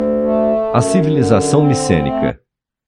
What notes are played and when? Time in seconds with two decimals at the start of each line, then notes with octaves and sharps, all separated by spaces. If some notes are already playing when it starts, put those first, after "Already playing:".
Already playing: D2
0.22 A3
0.68 F#2
1.14 D3
1.60 C4
2.06 A3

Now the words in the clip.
A civilização micênica.